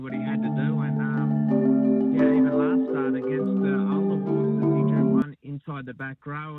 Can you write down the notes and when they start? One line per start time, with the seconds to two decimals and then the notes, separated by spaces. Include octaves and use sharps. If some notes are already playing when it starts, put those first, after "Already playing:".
0.10 A3 D4
0.27 D3
0.44 A3 D4
0.61 D3
0.78 A3 D4
0.96 D3
1.14 A3 D4
1.31 A3
1.49 C4 G4 D5
1.65 A3
1.83 C4 G4 D5
2.01 C4
2.17 E4 A4 D5
2.35 C4
2.52 E4 A4 D5
2.71 C4
2.88 G4 B4
3.05 C4
3.22 G4 B4
3.39 G3
3.57 D4 G4
3.75 G3
3.92 D4 G4
4.09 D3
4.26 A3 E4 G4
4.44 D3
4.62 A3 E4 G4
4.79 F#3
4.96 A3 C4 G4